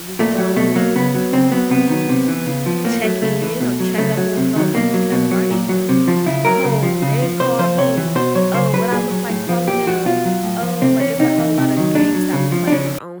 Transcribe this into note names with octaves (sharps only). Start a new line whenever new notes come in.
A#2 A3
F#3
B2 A3
F#3 A#3
C#3 B3
F#3
C#3 C4
F#3 B3
C3 B3
D#3 F#3
C3
E3
C#3
F3
A2 A#3
F#3 A3
C#3 A3
E3
B2
F#3
C#3 A3
F#3
C3
D#3 F#3
B2 A#3
F#3
B2
F#3
A#2
F#3
C3
F3
C#3 E4
F#3 A#4
C#3
F3
C#3
F3
C3 C5
F3 C5
C3 C#5
E3
B2 C5
F#3 C#5
C#3 C5
F#3 B4
A#2 G#4
F#3
A2
F3
A#2 G4
F3 F#4
B2 F4
F#3
A2
F3
C3 C4
E3 C#4
C3 D#4
E3
C3
D#3 F#3
A#2 D4
F#3
C#3
F3
D4
C#3 C#4